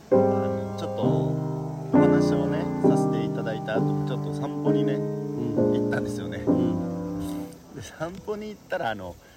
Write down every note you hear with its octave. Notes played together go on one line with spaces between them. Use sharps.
G#2 G3 C4 G4 C5
C2 C3 D#3
F2 D3 F3 G#3 D4
C3 D#3 G3 D4 G4
D3 G3 D4
D3 G#3 D#4
A#2 G#3 D4 F4 C5
G2 F3 C4 D#4